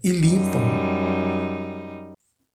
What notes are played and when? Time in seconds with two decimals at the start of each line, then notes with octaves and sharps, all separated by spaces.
0.24 F#2 G3 D#4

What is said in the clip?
e limpam.